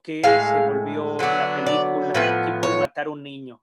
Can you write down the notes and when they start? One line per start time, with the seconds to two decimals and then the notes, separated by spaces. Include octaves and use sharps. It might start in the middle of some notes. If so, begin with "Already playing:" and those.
0.23 A2 G#3 F5
1.19 D3 F#3 B3 D4
1.66 D5
2.14 A2 F3 B3 B4
2.63 C#5